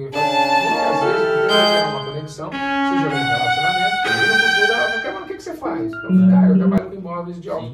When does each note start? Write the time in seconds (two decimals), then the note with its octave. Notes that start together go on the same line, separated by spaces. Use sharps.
0.13 C#3 D4 A5
0.69 A#3 C#4 D#4
1.01 E4 G4 A4 F6
1.49 G#3 G6
2.52 C#4
3.12 F#5
4.05 G5
5.65 E4
5.93 F6
6.09 F#3
6.55 G3